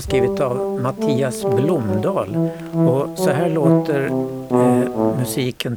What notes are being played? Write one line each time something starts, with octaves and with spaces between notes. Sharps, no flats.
G3
G3
A3
G3
F#3
E3
E3
F#3
E3
C3
B2
A2